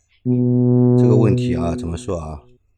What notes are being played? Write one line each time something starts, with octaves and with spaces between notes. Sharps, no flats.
B2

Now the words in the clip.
这个问题啊，怎么说啊？